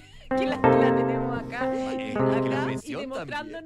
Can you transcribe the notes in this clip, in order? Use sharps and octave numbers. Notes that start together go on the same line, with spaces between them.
C4
C3 A#3 D#4 A4 A5
C4
C3 G#3